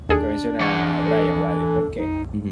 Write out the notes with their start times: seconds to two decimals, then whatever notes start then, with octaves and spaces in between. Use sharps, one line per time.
0.09 D#2 D4 G#4 A4
0.60 E3 F#5 C#6 A6
1.06 A4
1.97 D#4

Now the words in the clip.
que menciona Brian Wadi. ¿Por qué? Ujú.